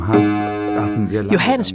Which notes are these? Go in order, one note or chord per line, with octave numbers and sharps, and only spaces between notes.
G#2